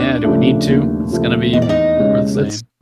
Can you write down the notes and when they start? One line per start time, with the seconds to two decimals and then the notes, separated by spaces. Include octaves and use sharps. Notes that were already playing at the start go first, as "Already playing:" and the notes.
Already playing: D#2 D4 D5
0.24 C#3 F3 A3
0.67 D#2
1.10 C#3 F3 A3
1.53 E2 D#5
1.62 D5
1.69 D#4 D#5
1.97 C#3 E3 G#3 C#4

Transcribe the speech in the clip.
Yeah, do we need to? It's gonna be more of the same. Let's-